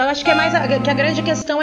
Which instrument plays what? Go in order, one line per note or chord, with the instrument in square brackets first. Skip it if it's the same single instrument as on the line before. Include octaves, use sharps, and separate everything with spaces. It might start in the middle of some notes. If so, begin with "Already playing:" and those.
[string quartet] A#2 G#3 C4 F5 G#5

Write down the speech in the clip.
Eu acho que é mais a, que a grande questão